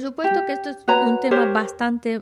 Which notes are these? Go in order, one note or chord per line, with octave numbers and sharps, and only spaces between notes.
G4
F#4 B4 C#5 A#5
G4 A#4 C5 C#5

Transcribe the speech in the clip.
supuesto que esto es un tema bastante,